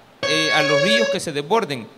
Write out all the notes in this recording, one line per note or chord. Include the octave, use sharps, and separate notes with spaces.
C#5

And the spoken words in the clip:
eh, a los ríos que se desborden.